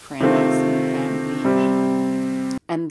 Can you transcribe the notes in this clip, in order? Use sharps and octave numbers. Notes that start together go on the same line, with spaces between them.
C3 D#3 A3 C4 F4
C3 G3 C4